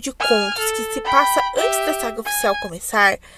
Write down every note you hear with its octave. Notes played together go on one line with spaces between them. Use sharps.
G#5 F6
A4
G5 B5
G4 E5
G#5